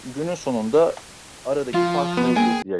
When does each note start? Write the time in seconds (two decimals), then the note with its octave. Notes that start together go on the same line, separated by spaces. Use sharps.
1.74 F3 F4
2.17 B3
2.36 A#3 G#4 G5 G#5